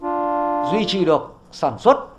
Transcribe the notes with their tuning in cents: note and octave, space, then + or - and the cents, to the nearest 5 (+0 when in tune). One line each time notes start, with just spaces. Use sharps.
D4 +0 F4 +0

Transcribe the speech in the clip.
duy trì được sản xuất,